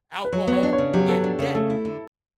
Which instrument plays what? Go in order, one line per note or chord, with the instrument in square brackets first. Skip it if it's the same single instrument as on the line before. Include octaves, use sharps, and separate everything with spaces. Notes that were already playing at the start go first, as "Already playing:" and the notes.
[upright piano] B4
[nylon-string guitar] F#3 [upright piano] C#5
[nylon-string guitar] B3 [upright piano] C#5
[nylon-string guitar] D4
[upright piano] C#5
[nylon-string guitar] C#3
[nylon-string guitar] F#3 [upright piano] G4
[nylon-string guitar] B3 [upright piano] A4
[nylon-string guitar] D4
[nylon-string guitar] C#3 [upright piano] C#5
[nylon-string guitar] A3 [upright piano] A4
[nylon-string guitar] E4
D3